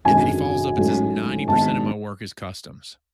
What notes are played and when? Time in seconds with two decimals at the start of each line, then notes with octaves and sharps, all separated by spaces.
0.05 G#1 F#2 D3 G#3 G#5
0.76 A1 G#2 F#3 A3 C#4
1.48 G#1 G#2 G#3 B3 D4 A5